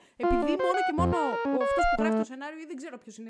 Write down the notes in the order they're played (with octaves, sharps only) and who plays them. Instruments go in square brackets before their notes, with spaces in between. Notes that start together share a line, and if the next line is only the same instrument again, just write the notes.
[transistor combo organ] F4
D4
C5
F#5
F2
A#4
A#4
C#4
C#5
F5
A3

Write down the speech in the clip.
επειδή μόνο και μόνο ο αυτός που γράφει το σενάριο ή δεν ξέρω ποιος είναι